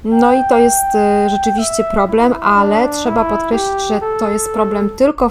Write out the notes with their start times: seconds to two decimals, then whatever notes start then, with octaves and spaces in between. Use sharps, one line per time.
0.13 G5
1.58 E5
2.07 E4
2.55 D4
3.05 E4
3.53 G4
4.02 A4